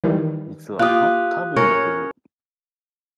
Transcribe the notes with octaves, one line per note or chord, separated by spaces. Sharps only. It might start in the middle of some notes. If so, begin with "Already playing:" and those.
D#3 E3 G3
A#3 F4 G4 D#6 F#6
C#4 A#4 C#5